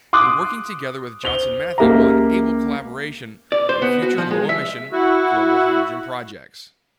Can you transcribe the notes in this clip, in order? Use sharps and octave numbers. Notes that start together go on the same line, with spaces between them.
C6 D6 D#6 F#6
C5 F7 G7
C#2 A#3 G4 E5 A#5
D5
C5
B3
F#4
F3
G#3
E5
E4 F#4